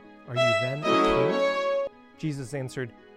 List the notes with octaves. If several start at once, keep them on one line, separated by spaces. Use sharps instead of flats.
E5
F#3 A3 C#4 E4 D#5
C#5